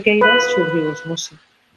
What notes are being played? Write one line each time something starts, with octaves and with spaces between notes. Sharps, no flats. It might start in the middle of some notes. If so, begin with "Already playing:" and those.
B4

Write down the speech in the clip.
queiras, xurdiu os Mose,